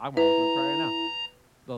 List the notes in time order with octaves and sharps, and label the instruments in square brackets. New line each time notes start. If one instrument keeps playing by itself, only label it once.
[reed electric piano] E4 [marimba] B4 [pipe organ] A#5